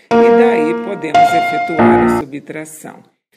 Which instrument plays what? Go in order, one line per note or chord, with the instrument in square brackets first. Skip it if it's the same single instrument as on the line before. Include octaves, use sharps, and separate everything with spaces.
[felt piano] A#3
F5
A#1